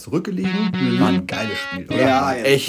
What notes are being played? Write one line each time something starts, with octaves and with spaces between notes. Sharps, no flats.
F#3
F#3
C#4
D#4
C4